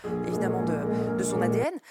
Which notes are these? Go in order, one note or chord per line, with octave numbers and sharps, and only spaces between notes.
A#1 G#4
A#2 G#3
A#1
A#2 G#3
A#1 A#4
A#2 G#3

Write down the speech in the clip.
évidemment de, de, son ADN.